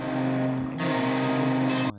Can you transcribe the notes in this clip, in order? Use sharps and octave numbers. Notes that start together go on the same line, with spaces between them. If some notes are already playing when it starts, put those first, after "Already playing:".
Already playing: C3 D#3
C3 D#3
C5